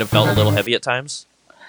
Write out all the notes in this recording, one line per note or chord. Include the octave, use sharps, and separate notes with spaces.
A#2 D#3 G3
D3 F3
G#2 C3 D#3
D3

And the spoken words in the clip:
have felt a little heavy at times